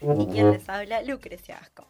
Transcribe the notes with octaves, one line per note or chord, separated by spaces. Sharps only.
D3
G#2
F#2
G#2